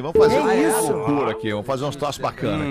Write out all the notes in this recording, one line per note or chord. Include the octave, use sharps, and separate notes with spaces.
A4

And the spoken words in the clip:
vamos fazer Que uma isso? loucura aqui, vamos fazer uns troços bacanas.